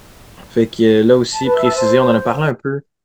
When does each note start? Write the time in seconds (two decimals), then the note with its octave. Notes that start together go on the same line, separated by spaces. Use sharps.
1.35 A5
1.45 B4
1.55 E5
1.65 A5
1.75 C5